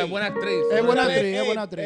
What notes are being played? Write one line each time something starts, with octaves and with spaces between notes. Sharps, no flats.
G#3
C#4
A#4